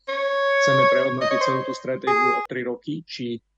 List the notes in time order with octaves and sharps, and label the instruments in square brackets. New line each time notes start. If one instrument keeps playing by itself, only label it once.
[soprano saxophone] C#5
D#5
C#5
C5
G#4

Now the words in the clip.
chceme prehodnotiť celú tú stratégiu o tri roky, či